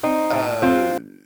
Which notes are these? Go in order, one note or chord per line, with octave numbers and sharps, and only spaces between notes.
C4 D#4
A2
C4 F4